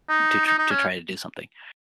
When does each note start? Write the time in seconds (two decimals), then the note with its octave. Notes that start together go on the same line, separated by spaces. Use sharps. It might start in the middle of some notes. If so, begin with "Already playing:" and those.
0.09 D#4
0.47 D#4
0.58 D#4
0.71 C#4